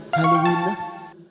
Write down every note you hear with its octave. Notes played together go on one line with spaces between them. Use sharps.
F5
C#6
G5
A5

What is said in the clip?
Halloween đó.